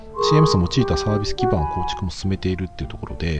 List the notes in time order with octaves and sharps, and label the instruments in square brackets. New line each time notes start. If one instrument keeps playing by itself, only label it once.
[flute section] G#4 A#4 C6 C#6
G4
F#4 F#5
G#5 B5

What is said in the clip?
CMS を用いたサービス基盤構築も進めているっていうところで。